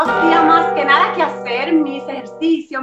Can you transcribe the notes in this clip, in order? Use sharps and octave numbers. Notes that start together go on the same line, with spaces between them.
B2 G3 A#4 F#5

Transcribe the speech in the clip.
hacía más que nada que hacer mis ejercicios,